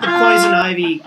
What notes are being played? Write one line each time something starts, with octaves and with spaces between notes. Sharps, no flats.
F4 F5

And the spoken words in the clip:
the poison ivy,